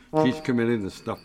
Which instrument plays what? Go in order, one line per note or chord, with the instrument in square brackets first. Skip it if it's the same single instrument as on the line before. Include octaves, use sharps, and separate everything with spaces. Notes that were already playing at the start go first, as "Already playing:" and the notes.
[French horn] D#3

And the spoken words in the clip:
She's committed to stuff